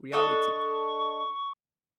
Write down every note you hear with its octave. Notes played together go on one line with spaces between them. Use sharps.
D4 A4 D#5 C#6